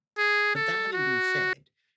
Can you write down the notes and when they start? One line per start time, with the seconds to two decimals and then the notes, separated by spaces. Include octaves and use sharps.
0.17 G#4
0.55 A4
0.93 F#4